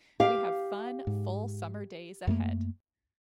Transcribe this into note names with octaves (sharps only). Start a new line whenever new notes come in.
G4 F5
G#2
F#2 A3 A#3